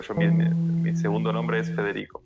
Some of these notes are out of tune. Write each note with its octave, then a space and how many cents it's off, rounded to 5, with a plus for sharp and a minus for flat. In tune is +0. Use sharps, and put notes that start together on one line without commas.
E3 +20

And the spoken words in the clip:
Yo mi, segundo nombre es Federico.